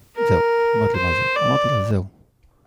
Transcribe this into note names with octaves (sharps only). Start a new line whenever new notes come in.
A#4
C5
D5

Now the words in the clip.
זהו. אמרתי לי, מה זהו? אמרתי לה, זהו.